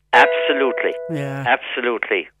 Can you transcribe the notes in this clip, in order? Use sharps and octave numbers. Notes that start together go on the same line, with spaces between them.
B4 E5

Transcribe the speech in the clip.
Absolutely. Yeah. Absolutely.